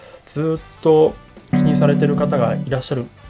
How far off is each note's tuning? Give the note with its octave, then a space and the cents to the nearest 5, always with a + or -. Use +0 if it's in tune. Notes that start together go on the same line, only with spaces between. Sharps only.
D3 +0 F#3 +0 B3 +0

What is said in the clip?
ずっと気にされてる方がいらっしゃる